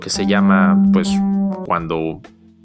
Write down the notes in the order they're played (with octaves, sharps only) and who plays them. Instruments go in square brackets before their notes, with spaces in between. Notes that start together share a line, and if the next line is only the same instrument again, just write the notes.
[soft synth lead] G3
G3
F#3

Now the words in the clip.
que se llama, pues, cuando